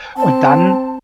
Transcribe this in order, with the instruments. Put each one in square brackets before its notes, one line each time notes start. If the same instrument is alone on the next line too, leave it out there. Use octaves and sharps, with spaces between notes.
[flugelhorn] C4 [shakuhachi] A5